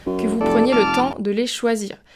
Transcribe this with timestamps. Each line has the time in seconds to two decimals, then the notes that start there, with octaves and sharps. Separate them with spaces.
0.06 F#2
0.41 F1 A3 A4 D5
0.72 F1 A5 D6 F6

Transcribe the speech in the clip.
que vous preniez le temps de les choisir.